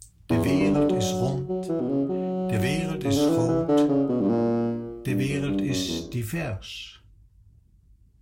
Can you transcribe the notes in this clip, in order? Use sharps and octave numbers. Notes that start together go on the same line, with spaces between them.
E2
F#2
G2
D3
F#3
F#3
E3
B2
C#3
F#3
C#3
D3
E3
E3
D3
C#3
B2
G2
A#2
G2
F#2
G2
F#2
E2